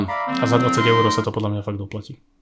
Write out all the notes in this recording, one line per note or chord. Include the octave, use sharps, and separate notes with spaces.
D5 E5 F5 A#5 B5 D6
D3 F#3 A#3 C4
F#3 A3 D#4 A#4 C6